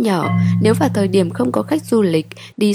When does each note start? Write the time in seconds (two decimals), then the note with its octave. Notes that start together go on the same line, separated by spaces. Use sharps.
0.23 A2 F3